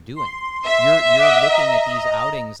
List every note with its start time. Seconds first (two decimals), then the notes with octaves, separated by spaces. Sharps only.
0.16 C6
0.66 E5
1.18 D#5 F#5 D6
1.48 D#5 A#5